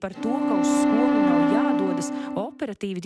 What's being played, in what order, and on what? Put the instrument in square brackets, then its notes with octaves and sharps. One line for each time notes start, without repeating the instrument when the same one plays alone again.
[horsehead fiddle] C4 D4